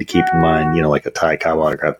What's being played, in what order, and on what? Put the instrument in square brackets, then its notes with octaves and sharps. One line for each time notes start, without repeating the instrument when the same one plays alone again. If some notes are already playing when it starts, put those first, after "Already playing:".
[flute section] F#4